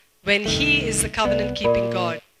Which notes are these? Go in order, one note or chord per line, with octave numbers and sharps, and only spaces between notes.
C2 D#3 A3
C2 B3 D5
A#2 A#4 D5 B5